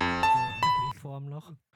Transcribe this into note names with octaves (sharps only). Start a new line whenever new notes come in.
F2
A5
B5